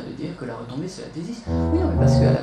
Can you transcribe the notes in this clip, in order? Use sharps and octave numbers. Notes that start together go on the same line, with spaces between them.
E2
D#2 C3